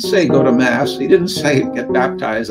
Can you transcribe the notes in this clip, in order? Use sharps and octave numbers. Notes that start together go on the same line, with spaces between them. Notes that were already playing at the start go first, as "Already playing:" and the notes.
F#3
D#3
C4
F#4
F#3
D#3
C4
F#3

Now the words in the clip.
say go to Mass, he didn't say get baptized,